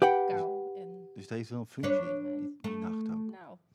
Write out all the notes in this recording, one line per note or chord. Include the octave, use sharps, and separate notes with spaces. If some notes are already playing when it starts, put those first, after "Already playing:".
G4 B4 F#5 G5
D4 B4 C#5
A3